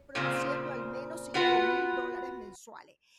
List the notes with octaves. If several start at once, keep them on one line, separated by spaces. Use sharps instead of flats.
A#2 C#3 C4
B3 F4 F#4 B4 F#5